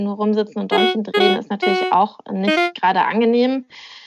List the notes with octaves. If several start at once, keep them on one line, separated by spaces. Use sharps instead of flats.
G#4
F#4
G#4
F#4
F#4
D#4
F4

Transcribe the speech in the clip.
nur rumsitzen und Däumchen drehen ist natürlich auch nicht gerade angenehm.